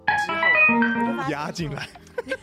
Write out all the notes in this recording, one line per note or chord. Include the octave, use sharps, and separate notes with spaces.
G#5
E4
B5
D#5
A#3
G6
A#3
F4